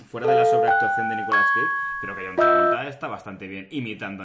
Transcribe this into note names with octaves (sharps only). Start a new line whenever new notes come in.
A4 F5
G5 F#6
C#6 G#6
F4 D#5 E5 E6 G6